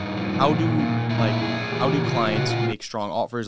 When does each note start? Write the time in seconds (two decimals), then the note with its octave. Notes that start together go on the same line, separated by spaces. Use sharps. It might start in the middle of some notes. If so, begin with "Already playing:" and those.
Already playing: G2 D#4
0.17 F3
0.48 A#2
0.79 A#2
1.10 A#2 E4
1.18 D#4
1.26 E4
1.41 A#2 G#4
1.72 E3 G4
2.04 C#3 F4
2.35 A#2 F#4
2.50 F4